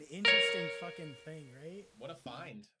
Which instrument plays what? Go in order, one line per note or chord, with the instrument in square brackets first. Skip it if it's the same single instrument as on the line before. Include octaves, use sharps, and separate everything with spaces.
[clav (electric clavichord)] A#4 C#5